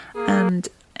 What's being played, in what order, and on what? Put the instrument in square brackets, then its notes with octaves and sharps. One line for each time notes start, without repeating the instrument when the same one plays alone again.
[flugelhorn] A#3 [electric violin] G#4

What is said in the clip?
And